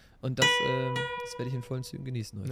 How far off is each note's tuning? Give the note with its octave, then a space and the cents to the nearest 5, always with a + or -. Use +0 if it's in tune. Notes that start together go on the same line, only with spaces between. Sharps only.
B4 -15
B4 -45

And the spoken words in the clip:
und das, ähm, das werde ich in vollen Zügen genießen heute.